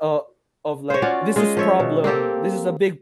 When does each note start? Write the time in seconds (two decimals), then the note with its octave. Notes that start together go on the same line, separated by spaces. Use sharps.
0.90 C5 C#5
1.02 C#4 F4 F#4 D5
1.36 G#3 F4 D#5
1.57 F3 C#5 E5
1.80 B2
2.04 A#3 C4 G4 A4